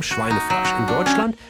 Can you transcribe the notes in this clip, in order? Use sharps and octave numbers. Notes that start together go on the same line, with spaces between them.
F#4
D#4
F#3
F#4
D4
C#4